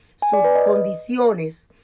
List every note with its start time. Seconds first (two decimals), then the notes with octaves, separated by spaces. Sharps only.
0.22 G#5
0.33 D5
0.44 B4
0.55 D#5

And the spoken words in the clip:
sus condiciones,